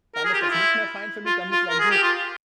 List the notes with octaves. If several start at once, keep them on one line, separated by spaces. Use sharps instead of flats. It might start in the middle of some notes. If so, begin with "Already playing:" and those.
A#4
G#4
G4
F4
E4
F4
F4
A#4
G#4
G4
F4